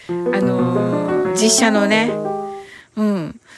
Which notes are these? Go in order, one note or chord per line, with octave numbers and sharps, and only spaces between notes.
F3
B3
B2
B2
G#3
D4
F#4
F#3
A3
C4
D#4
D#3
G#3
G4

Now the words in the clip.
あの、実写のね。うん。